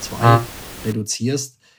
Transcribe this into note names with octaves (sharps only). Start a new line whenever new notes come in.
A#2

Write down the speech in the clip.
2 reduzierst,